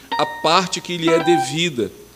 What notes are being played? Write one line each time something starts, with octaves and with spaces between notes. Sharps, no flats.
A#5
E4
G5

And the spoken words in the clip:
a parte que lhe é devida.